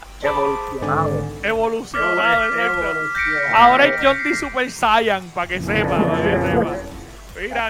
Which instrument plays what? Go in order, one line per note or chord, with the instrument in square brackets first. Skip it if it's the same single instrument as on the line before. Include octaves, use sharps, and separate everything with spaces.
[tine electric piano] G#4 C5 A5 B5 D6
G#1 G#2 D3 D5 G#5
[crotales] D6 F6 B6
G6 A#6 B6 C#7 D7
C7
[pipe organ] F2 A#2 C#3 E3 F3